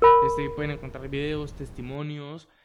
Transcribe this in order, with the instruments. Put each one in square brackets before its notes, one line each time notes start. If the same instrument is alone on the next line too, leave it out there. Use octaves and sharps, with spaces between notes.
[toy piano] A#4 B5